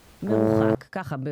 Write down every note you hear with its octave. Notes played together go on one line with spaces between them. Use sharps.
A2